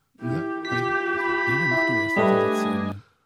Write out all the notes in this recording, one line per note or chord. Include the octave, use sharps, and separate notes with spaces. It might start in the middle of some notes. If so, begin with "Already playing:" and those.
E4 G4
F4 G4 B6
B5
E4
G3 A3 D4 B4 D#5 G#5